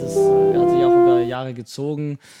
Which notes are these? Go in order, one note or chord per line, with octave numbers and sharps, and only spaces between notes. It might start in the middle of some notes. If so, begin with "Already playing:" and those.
Already playing: G2 E3
G4
F4